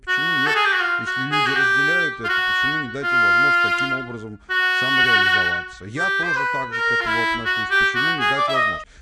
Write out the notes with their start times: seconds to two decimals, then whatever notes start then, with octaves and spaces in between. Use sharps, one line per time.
0.08 F#4
0.46 A4
0.55 G#4
0.65 G4
0.73 F#4
0.81 F4
1.06 F#4
1.31 G#4
1.46 F#4
1.56 G4
2.24 F4
2.29 F#4
3.03 F4
4.50 F#4
5.98 G4
6.23 C5
6.35 B4
6.72 A#4
7.01 F4
7.08 E4
7.45 F#4
7.71 G4
7.95 F#4
8.19 G#4
8.37 D5
8.48 E5
8.57 D#5